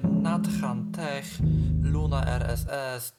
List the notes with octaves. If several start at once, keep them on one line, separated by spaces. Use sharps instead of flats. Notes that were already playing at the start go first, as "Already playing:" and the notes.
E3 F3 G#3 C#4
G#1 D#2 D#3